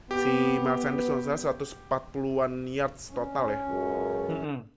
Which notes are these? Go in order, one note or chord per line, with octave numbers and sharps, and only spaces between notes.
B3 G4
C#4
C#2 F#2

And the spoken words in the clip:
Si Miles Sanders kalau salah 140-an yards total ya. Mm-mm.